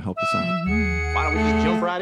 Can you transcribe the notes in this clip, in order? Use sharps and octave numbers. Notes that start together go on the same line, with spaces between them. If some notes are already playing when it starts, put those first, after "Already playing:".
E5
D#2 G#4 F#5 C#7
A3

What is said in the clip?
help us out. Why don't we just jump right